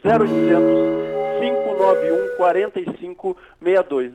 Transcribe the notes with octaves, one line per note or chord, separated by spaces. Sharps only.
D#2
E4 G#4 C#5
G5
B4